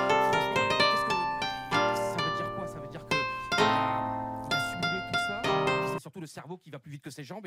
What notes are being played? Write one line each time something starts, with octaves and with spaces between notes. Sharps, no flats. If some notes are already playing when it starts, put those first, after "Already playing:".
Already playing: C3 G3 C4 F4 F5
A4
A#4
C5
D#5
D5
A5
G5
A#2 G3 D4 F4 F5
D5
C5
F5
A2 A3 C4 D#4 D#5
F5
F5
F5
C3 D#3 G3 D#5
C5